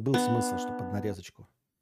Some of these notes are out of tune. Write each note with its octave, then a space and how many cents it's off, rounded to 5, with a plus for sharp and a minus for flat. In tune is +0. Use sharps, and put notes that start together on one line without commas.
B3 +0 D4 +30